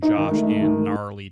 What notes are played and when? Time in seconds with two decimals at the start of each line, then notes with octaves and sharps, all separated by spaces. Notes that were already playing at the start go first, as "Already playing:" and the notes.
0.02 D#4
0.17 D#3
0.31 A3
0.46 A3
0.61 D#3